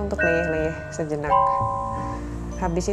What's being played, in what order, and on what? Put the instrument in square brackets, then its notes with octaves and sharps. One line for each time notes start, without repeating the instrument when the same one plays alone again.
[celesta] D#5 F#6 G6 A#6 E7
C#5 G5 B5 C6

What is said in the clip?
untuk leyeh-leyeh sejenak. Habis